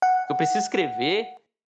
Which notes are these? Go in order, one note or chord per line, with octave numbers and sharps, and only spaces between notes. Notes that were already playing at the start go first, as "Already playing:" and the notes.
F#5